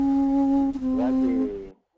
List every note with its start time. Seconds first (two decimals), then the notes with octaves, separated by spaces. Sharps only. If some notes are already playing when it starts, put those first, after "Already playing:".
Already playing: C#4
0.74 C#4
0.80 C4